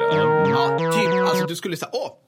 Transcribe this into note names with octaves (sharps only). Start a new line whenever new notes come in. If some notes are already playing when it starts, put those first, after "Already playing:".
Already playing: A#4
D#3
C#3
E3 B4
E3
F#3
F#3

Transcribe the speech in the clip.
Ja, mm. Ja, typ, alltså du skulle säga, åh,